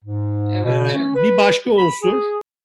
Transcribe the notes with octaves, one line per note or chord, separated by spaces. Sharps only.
G#2
B2
C#4
B4
B5
G#4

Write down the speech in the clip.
Evet, ee, evet. Bir başka unsur,